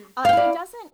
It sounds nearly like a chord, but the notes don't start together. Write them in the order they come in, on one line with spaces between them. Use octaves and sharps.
F5 G5 E4 D5